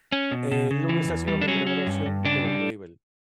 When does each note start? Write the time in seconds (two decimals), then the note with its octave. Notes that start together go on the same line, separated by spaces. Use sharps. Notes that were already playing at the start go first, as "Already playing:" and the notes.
0.12 C#4
0.31 B2
0.52 B2
0.71 C#3
0.89 E3
1.08 E2
1.28 G3
1.41 D4
1.48 F#3 C#4
1.67 C#4
1.87 G2
2.06 G2
2.25 C#3 D4
2.45 G3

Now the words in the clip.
Él hubiese sido mi primera opción de los waivers.